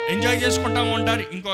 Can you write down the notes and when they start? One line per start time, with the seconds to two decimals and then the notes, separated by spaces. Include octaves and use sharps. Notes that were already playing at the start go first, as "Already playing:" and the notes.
Already playing: A#4
0.14 G2
0.41 F2 A4
0.67 G2
0.94 G2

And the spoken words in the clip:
ఎంజాయ్ చేసుకుంటాం ఉంటారు ఇంకో